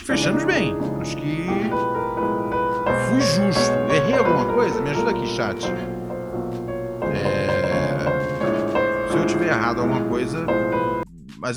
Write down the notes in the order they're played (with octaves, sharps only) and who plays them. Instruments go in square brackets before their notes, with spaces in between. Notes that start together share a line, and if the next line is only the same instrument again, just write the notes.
[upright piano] F2 C#3 E3 G#3 D4
D4
D#4
G#4
F2 C#3 E3 G#3
B1 A2 F3 G#3 G4
B4
A#4
B1 A2 F3 G#3 B4
B4
B1 B2 G#3 C5
C#5
B1 B2 G#3 C#5
C#5
C5
B1 A#2 G3 B4
A#4
A4
B1 A#2 G3 A#4
B1 A#2 F#3 C5
C5
B1 A#2 F#3
C#5
E1 D2 C#3 F3 G#3 C5
C5
C5
C5
E1 D2 C#3 F3 G#3 C#5
C5
A#1 A2 F3 G#3 C#5
C5
A#1 A2 F3 G#3
B1 A2 F3 G#3
B1 A2 F3 G#3 C5
B4